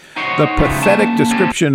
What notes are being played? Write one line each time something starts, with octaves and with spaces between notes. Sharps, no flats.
D#4 F#4 C5 C#5
C#3 F3 G3 A3 B3
A#3 C#4 A5
A#3 C4 C#4 G4 A4